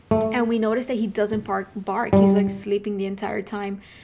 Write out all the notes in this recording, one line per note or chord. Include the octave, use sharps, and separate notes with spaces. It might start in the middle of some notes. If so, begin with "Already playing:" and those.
A3
G3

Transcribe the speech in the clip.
and we noticed that he doesn't bark bark he's like sleeping the entire time